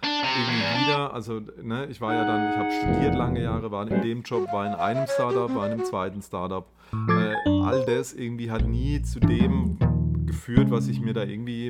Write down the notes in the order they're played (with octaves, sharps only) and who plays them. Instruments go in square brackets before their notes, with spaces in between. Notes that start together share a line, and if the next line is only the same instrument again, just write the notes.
[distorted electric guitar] D4
C3
E2
E2
D4
[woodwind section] D#4 G#4 F#5
[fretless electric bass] F1 E2 A#2
[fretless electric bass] F#3 G3 A3 [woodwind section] C#4 B4 C5
[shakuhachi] F#4
F5
F5
F5
E5
C#5
G4
C4
D5
F#4
[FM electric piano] A2
A2 F3 A4 D6 G#6 A6
G#5 G#6 A6
F#2 D4
C5
A#4
[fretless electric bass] A#1
A1 G2 E3 D4
D#2 F3 G3 G#3
D#2 A#2 D#3 F3
C3 G#3 C#4